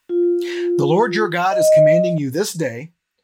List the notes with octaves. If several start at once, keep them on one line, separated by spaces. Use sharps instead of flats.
F4
D#5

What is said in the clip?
The Lord your God is commanding you this day